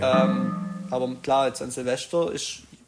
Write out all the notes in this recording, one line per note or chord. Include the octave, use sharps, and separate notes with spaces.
F3 G3 A3 D4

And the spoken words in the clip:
Ähm, aber klar, jetzt an Silvester ist